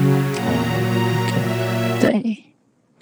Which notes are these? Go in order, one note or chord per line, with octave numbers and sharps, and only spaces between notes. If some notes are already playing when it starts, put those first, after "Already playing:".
Already playing: C#3 F#3
A#2 F#3 A#5
A#2 F#3 A#5
A#2 F#3 E5